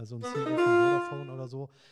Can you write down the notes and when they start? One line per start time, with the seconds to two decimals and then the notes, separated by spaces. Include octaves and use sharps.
0.22 B3
0.34 A4
0.45 D#4
0.57 F4